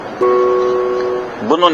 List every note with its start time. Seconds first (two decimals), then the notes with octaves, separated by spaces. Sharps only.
0.21 F#4 B4 C#6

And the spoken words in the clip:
Bunun